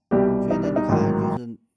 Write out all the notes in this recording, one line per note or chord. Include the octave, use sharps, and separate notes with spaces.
C2 B2 G3 G4
D#4
D4
D#4
A1 G#2 D#3 F#3